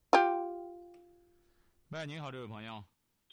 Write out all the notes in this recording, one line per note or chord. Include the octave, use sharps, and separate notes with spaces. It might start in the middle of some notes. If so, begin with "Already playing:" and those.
F4 G4